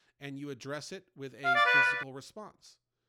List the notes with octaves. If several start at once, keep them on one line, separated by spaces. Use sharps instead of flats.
F5
D5
B4